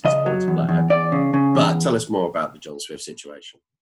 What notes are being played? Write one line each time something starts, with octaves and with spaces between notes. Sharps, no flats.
C#3 D#5
F#3
E2
E2
E2 D5
C#3
C#3
E2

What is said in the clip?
He's a quality player. But tell us more about the John Swift situation.